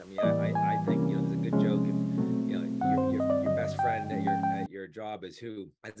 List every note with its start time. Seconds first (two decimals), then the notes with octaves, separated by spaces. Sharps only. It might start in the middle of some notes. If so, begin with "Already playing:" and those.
0.18 D#5
0.23 A2 E3 G3 A#3 D5
0.55 G#5
0.88 C3 E3 G3 A#3 C#4
1.53 C3 F3 G#3 C#4
2.18 B2 F#3 A3 C4
2.81 G2 D#3 G3 C4 F#5
2.98 C5
3.20 D#5
3.30 D5
3.46 G2 D3 F#3 D#5
3.79 G5
4.12 G#2 F3 G#3 C#4
4.27 G5
4.43 G5